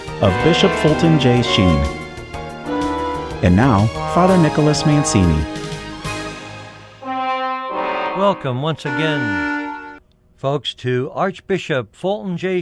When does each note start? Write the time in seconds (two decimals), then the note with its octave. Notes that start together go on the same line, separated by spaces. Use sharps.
0.24 D3 B3 F#4 C5
0.57 D#3 E3 G#3 A3
0.91 B2 D#3 G3 G4
1.44 D2 F#4 C#5 C6
2.64 D4 E4 F#4 B4
3.91 D#3
4.33 C#3
4.78 D#3
7.04 C4
7.70 A2 F#3 G3 C4 D#4 C5
8.86 D4 F#4 A#4